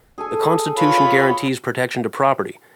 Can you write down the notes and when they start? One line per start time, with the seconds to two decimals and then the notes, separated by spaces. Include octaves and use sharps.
0.18 G#4 A4 G#5
0.77 F4 B4 C#5 B5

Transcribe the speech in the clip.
The Constitution guarantees protection to property,